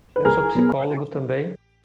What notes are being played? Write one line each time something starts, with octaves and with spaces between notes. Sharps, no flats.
B4
C#2 G#4 A#4
B2 F#3 B3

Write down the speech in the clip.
Eu sou psicólogo também,